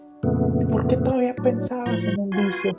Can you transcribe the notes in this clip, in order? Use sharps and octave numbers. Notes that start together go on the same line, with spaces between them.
F2 A#2 C#3 A3 B3
A2 F#3 D4
A2 F3 A#5 C#6 G6
F4 F#4 G#5 C6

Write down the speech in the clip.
¿Y por qué todavía pensabas en un vicio?